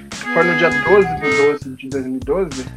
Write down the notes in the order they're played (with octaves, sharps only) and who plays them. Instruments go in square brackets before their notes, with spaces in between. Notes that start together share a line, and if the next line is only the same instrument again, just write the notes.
[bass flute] B3 [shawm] G#4
[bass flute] G4
F#5
[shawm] D#4 [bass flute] A4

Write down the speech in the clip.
Foi no dia 12 de 12 de 2012.